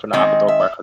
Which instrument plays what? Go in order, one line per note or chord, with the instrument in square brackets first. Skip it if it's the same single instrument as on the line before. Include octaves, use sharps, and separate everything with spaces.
[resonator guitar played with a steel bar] D#3 G#3 C4 D#5
E5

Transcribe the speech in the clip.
vanavond ook maar ga